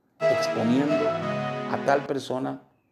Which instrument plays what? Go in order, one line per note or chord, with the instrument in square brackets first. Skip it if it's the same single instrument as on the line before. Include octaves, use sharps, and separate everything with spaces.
[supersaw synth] D#3 A#3 E4 G#4 [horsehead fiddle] E5
[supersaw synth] E3 A#3 D#4
[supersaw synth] G#2 E3 B3 F#4 [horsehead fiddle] E5
[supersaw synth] C#3 G#3 B3 F#4 [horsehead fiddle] D#5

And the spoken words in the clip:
exponiendo a tal persona